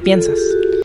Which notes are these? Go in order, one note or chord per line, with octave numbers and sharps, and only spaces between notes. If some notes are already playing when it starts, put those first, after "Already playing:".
Already playing: F4
A4
G#4
G4
F#4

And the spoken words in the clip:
piensas.